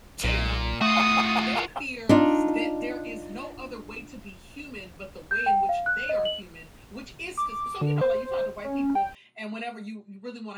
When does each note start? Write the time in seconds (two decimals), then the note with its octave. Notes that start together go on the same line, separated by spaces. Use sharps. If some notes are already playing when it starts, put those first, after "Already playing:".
0.24 B1 A#2
0.81 A3 F4 F#4 D#6
2.09 D4 D#4 F4
5.31 G6
5.46 G5
5.69 F5
5.86 F#6
6.09 D#5
6.25 F#7
7.37 D6
7.81 D3
8.01 C5
8.65 C#4
8.95 G5